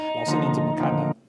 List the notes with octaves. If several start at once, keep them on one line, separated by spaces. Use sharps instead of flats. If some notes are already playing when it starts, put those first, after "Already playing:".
Already playing: D#4
D#2 D3 F3
D#2 D3 F3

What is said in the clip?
老师您怎么看呢？